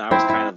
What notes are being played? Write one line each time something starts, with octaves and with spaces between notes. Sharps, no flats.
C4 E4
E4